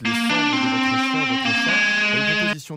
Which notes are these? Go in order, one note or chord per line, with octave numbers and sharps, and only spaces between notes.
A#3
D4
C4
A#3
G#3